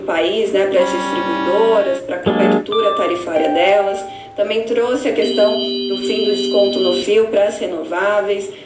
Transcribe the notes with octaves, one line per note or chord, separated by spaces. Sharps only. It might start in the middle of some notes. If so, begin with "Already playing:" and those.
G3 C#4
F#3 G#3 A#3 D4
D6
G5
B3 G4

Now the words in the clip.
país, né, para as distribuidoras, para a cobertura tarifária delas. Também trouxe a questão do fim do desconto no fio para as renováveis.